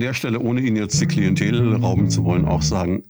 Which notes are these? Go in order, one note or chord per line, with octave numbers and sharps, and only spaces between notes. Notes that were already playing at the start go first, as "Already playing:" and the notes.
D3 F3
A#2 B3
A2 E3 C#4
D2 D#3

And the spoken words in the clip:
der Stelle, ohne Ihnen jetzt die Klientel rauben zu wollen, auch sagen,